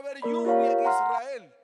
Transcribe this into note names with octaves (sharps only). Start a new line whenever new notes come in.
A#3 A#4 D5 B5
F4 G4 A#4 C#5 F5
F#5 A#5 C6 F6